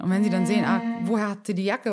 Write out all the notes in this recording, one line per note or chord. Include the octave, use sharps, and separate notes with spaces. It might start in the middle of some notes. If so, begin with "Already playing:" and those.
A#3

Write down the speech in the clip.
Und wenn sie dann sehen, ah, woher hat sie die Jacke?